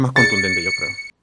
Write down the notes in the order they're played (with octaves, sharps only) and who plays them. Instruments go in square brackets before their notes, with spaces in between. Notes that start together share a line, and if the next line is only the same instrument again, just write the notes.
[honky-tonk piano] A6 [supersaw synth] C#7